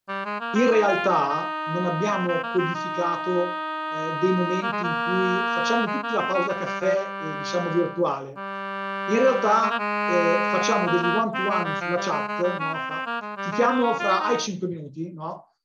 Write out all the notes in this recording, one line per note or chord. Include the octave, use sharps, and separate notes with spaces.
G3
G#3
A#3
C4
D#4
F4
D#4
D#4
C4
C4
A#3
C4
D#4
A#3
G#3
A#3
G#3
A#3
C4
C#4
G3
G3
F3
G3
G3
G#3
A#3
G#3
A#3
A#3
C4
G#3
G3
F3
G3
G#3
G#3
G3
C#4
C4
C4
A#3
G#3
G3
G#3
C4
C#4
F4
D#4